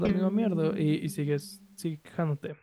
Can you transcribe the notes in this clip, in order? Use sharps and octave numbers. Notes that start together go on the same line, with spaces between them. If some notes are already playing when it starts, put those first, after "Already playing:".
G3 G#3